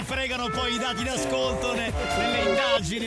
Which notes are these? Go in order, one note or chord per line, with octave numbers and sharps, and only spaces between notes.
A4
C3
D3 F5
C#5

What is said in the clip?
fregano poi i dati d'ascolto ne- nelle indagini,